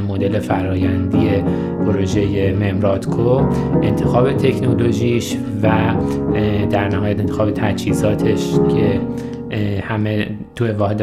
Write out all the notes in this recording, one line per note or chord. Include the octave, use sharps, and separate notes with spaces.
B2 F#3 B3 D#4
F#2 C#3 F3 B3
A#2 G#3 C#4
F2 D#3 G#3 C#4
C#3 F3 A#3 C#4
F#2 C#3 F#3 C#4
C#2 B2 A#3 D#4
G#2 F3 G#3 C#4
A#2 F#3 C#4
D#2 C#3 F3
C#2 B2 F#3 A#3
D#2 C#3 F3 B3 D#4
C#2 C#3 F#3 B3 D#4
G#2 F#3 A#3 D#4
F#2 C#3 F3 G#3 B3
C#3 G#3 B3 D#4
B2 A#3 C#4
F#2 D#3 F#3
C#2 C#3 G#3 B3
D#2 D#3 G#3
A#2 G#3 D#4
F2 F3 G#3 C#4
F2 C#3 G#3 D#4
A#2 F#3 C#4
D#2 C#3 F3 A#3 C#4
C#3 F3 G#3 C#4
D#2 C#3 F3 G#3
B2 A#3 C#4